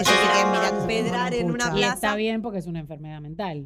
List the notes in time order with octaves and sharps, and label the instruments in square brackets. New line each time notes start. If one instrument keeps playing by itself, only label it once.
[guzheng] F4 F#4 G#4 C5 D5 D#5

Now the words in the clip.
ellos se queden mirando y se pedrar en una. Y plaza. está bien porque es una enfermedad mental.